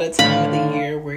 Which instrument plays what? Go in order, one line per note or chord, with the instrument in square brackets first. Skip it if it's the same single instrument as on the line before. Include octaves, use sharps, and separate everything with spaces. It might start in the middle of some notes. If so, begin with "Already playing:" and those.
[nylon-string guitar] A2 D3 D#3 [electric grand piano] F5 [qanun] B5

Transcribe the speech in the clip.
a time of the year where